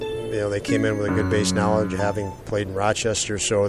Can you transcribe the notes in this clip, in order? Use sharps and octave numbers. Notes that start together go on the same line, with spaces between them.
A4
C#4
F#2 F#3
A5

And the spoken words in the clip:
you know, they came in with a good base knowledge, having played in Rochester, so